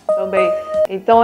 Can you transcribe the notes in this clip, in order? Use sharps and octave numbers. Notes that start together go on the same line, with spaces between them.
D#5
D#5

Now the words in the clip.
também. Então